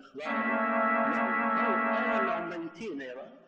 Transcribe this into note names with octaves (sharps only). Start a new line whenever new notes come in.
A3 A#3 C#4 E5